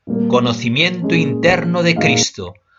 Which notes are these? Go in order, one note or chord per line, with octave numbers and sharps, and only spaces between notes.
A#2 G3 A#3
A#2 G#3 C#4
A#2 G#3 D#4 F5